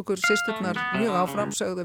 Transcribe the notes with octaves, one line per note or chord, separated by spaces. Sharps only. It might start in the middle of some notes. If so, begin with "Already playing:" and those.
F5
A3
G#2
B3
C3
D3
C#3
C#2